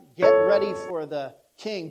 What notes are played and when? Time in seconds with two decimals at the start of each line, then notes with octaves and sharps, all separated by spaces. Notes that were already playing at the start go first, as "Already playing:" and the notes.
0.22 A4 C#5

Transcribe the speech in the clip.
Get ready for the king.